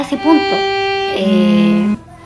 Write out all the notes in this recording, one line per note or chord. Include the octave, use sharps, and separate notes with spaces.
G4
G#3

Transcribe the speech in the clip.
ese punto. Eh,